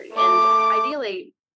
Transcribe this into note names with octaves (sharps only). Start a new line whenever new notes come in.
A3 D6